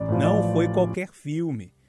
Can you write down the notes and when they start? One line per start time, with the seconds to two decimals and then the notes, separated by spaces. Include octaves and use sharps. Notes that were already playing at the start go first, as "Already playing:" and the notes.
Already playing: A1 D5
0.09 A2 F3
0.24 D5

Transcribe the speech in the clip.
Não foi qualquer filme.